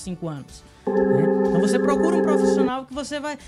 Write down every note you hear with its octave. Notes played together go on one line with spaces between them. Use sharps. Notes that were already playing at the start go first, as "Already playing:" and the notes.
G3 C4 G#4 A4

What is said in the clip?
cinco anos. Né? Então você procura um profissional que você vai.